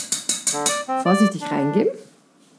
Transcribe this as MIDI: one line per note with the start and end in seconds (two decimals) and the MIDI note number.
0.53 0.67 50
0.69 0.81 74
0.88 1.01 60
1.05 1.28 74
1.41 1.80 62